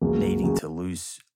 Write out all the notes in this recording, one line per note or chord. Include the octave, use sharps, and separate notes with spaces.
C#2 C#3 F#3 A#3
C#3 F#3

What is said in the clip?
needing to lose